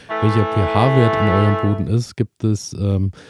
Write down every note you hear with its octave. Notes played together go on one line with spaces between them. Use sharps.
E3 A3